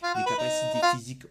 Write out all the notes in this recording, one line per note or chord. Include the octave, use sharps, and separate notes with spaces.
F4
F#4
B4
D#4
D#4
F4